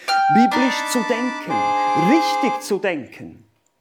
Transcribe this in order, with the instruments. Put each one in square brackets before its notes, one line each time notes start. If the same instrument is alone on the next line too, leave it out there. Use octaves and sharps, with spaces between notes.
[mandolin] G5 F6
[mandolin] D4 D#4 [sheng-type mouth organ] A5 B5 D6
[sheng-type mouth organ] G#4 C5 D6